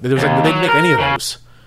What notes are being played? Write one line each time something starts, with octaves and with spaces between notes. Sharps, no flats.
D#2
F#3
A#4
C#3